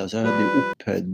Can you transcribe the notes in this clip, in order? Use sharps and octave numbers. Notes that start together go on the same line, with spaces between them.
F3 G3 B4